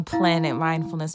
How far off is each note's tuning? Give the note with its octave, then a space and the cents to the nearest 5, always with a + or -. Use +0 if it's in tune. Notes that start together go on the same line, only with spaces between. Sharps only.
E4 +0 F5 +0 A#5 +25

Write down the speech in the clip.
Planet Mindfulness